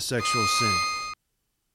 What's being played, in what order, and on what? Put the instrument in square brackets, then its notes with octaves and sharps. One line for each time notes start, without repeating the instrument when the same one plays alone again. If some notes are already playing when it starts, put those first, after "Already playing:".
[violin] D#6 C7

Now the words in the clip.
sexual sin.